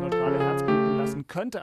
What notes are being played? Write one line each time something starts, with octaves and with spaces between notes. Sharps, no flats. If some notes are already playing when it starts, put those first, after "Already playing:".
Already playing: F3
A4
C#3
G#4
A3 G4